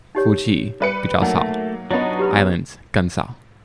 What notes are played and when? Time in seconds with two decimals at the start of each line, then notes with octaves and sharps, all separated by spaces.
0.15 D#4 G4 C#5
0.80 G3 B4 C#7
1.22 F#3 A3 A#3 D#4 F#5 E6
1.91 F#3 B3 D4 D#4 F4 C#5 D#5 B5
2.19 G4 B4 B5